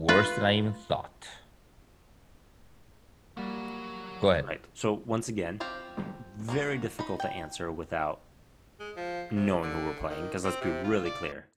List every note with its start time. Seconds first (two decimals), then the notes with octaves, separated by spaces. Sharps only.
0.09 F4 B4
3.37 F#3 G3 A#3 F#5
5.60 F3 C4 G4 F5
6.48 G#3 A#3 F#4
6.99 D#4 B5
7.20 G5
8.80 G#3
8.97 F3
9.36 C3
9.63 D3
10.10 D#3
10.45 C4
10.61 C3
10.84 F4
11.06 D5